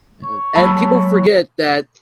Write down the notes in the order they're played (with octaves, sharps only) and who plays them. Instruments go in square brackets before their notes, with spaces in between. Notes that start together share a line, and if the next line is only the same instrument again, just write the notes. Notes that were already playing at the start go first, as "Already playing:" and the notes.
[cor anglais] C#5
[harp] F#3 G#3 A#3 [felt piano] A5 B5 E6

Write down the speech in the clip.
And people forget that